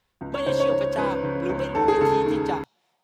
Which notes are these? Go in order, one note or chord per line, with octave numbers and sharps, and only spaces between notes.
C#2
C#5
C#3 C5
C#5
C#2
C#2 B4
C#3
C#2
D#2 A4
G#4
C#3 A4
D#2